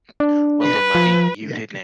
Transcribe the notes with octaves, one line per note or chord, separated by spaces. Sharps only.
D4
B4
F3